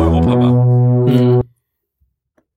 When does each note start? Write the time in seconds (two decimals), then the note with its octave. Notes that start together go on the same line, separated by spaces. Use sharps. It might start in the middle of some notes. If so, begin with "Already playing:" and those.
Already playing: E2
0.26 B2